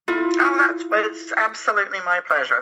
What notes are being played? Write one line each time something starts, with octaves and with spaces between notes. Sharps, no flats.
E4 F4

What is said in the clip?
Oh, that's it's absolutely my pleasure.